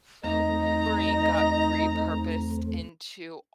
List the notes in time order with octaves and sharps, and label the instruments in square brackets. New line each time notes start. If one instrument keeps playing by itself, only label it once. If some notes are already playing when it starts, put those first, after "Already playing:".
[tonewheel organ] E2 A3 C4 [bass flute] D#4 [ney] D#5 [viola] A#5